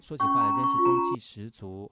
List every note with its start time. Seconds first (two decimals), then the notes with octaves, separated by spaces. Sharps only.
0.20 C#4 C#6
0.41 A#5
0.49 C#4
0.63 C#6
0.78 F4
0.85 A#5